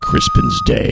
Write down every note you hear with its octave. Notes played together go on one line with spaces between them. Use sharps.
D#6